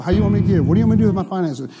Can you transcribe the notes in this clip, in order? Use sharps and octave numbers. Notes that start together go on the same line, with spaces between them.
E1 G2 A#2 E3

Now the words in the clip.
How do you want me to give? What do you want me to do with my finances?